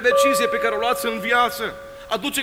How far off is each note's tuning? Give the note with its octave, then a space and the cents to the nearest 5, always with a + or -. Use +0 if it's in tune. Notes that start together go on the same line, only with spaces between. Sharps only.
C#5 +0 D6 -5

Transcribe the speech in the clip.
decizie pe care o luați în viață aduce